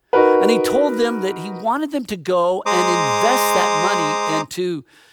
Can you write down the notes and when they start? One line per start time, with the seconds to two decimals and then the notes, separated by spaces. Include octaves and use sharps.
0.13 D#4 F#4 A#4 B4
2.66 G#3 C5 A#5 D6 D#6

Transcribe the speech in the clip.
And he told them that he wanted them to go and invest that money and to